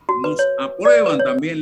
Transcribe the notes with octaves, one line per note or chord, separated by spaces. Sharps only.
F#4
B4
C#5
D5
B4
C#5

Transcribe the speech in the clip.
nos aprueban también